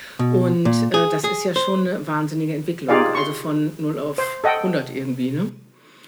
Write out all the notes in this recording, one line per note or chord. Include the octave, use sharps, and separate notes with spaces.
B2
A#2
G#4
G#4
C5
D#4 F4 G4 G#4 D5 F5
C6 C#6
C5
A4 D#5 F#5 G5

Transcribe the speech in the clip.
und äh, das ist ja schon eine wahnsinnige Entwicklung. Also von 0 auf 100 irgendwie, ne?